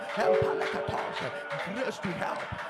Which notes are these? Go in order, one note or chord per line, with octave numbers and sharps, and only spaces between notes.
G4 A4 C#5 F#5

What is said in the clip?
empalekatos, grace to help,